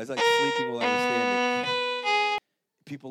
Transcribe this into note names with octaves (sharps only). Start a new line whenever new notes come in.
A#4
B3
B4
G#4